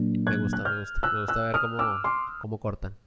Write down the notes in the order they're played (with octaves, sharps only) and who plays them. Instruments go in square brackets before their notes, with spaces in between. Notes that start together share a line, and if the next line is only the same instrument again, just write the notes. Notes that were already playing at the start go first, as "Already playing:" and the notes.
Already playing: [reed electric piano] A#2 F#3 A#3 D4
[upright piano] F#6 G#6
F#6
F6 G6
E6 F#6
E6 F#6
D#6 F6
D6 E6
C6 D6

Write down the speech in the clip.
me gusta, me gusta. Me gusta ver cómo, cómo cortan.